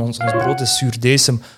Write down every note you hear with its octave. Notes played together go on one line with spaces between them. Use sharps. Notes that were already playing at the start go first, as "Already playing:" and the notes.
F5
C#5
F4
F#5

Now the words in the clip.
Ons, ons brood is zuurdesem.